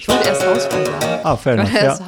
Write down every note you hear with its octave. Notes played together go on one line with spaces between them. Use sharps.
D#3 G#3 B3 F#4
C#3
F#3 C#4
C#3
F#3 B3
E2
D#3 A#3 C#4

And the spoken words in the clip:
Ich wollte erst Hausfrau sagen. Ah, fair Ich enough, wollte erst ja.